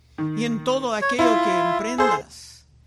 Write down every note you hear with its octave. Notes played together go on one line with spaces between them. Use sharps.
D#3
C#5
E4 F4
G#4 A4 C5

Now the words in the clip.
y en todo aquello que emprendas,